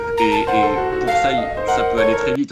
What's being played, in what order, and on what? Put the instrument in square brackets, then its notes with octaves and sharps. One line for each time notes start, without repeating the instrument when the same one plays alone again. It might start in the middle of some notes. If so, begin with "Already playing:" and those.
Already playing: [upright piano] A#4
[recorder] A#5
A5
[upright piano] C5 [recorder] F#5
[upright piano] A4
F#4
F#4
[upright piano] A4 [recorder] F5
[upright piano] D#5
C5
[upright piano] A#4 [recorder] F#5
[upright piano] A4 [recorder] C#5
[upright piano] A#4